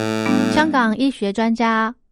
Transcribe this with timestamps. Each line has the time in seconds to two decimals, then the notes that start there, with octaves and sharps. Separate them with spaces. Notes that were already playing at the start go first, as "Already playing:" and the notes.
Already playing: A2
0.26 G3 B3 D4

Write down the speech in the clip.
香港医学专家